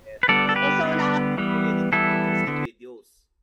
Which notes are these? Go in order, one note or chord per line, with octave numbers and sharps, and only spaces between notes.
B4
D3 G3 B3 A4 D5
A4
G4 B4
D3 G3 B3
E3 G3 B3
E3 G3 B3 E4 A4
D3 B3